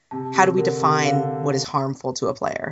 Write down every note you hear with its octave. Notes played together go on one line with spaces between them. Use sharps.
C3 A5
C3
C3
D3 A#4
C3
D3 F5